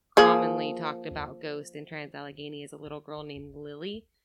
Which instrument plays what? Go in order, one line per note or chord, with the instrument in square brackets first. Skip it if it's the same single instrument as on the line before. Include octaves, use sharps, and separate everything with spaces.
[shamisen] F3 A#3 G#4